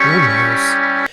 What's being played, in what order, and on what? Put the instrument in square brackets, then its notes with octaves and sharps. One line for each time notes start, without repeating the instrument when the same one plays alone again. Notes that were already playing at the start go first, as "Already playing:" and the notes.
Already playing: [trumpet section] G3 C#4 E4 G4 C#6